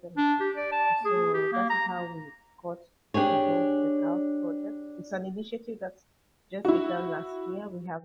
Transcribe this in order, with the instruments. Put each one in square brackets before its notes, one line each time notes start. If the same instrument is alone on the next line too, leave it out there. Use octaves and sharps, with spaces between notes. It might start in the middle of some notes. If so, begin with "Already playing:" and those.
[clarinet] D4
G4
D5
A5
G#4
G4
A#3
A#5
[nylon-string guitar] D4 G4 G#4 C#5
[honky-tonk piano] E4 F#4